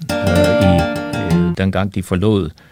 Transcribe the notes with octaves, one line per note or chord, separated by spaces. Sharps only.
A#3 D4
A#3
D4
A#3
C3
A#3
A#3
A#3
F3